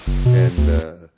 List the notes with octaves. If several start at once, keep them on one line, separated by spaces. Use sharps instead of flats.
F#1
B2
D2